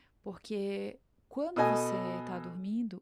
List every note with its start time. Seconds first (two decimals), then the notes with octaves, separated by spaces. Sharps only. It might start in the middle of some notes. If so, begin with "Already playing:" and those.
1.56 B2 A4 D#5 G#5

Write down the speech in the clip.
porque quando você está dormindo,